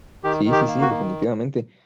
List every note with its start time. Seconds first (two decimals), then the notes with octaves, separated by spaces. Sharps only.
0.24 D#3 G4
0.45 D#3
0.52 G4
0.68 A#3
0.81 F#4
0.89 D#3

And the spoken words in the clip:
sí, sí, sí, definitivamente.